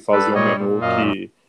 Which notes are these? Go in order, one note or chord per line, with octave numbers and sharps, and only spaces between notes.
G3 A4 B4
A#2 C#5 D#5
A#2
F#2 D#5 F5